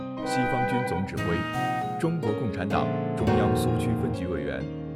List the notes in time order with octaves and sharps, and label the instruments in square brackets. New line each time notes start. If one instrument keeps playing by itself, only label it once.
[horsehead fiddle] B4 G5
[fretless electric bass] G#2 E3 [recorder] D#4
[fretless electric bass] C3 [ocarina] F#5
[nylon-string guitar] A#4
A#2 D3 F3 E5
F2 A#2 D#3 F#4